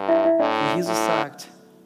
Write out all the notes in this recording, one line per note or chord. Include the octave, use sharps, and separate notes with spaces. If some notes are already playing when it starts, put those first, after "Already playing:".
Already playing: G2
E4 E5
E4 E5
A2 D4 D5
A2